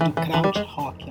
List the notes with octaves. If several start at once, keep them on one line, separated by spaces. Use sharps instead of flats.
E3
E3
E3
G3
G#3